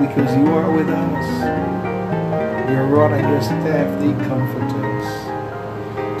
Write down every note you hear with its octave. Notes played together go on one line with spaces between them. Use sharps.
B2 B3
F#3 B3
F#3
C#4
E2
E2 B3
D4
F#3 C#4
F#3 G4
E3 A4
A2 G4
F#4
A2 G4
A2
E4
A2 F#4
E3 D4
G3 C#4
B2
D4
B2
B2 C#4